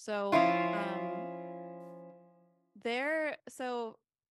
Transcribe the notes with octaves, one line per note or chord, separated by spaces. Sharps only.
F3 C#4 E4 F4